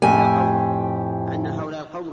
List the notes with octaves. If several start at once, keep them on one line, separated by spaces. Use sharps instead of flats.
F2 A2 G4 G#5